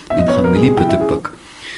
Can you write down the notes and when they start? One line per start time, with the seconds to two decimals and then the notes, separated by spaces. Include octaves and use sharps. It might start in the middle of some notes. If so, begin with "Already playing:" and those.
0.10 B2 E5
0.19 D#5
0.28 B3 C#5
0.36 B4
0.44 B2 A#4
0.55 G#4
0.61 G3
0.66 G#4
0.77 E4 G5
0.89 C#4 E5
1.01 G#4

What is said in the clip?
en gaan mieliepitte pik.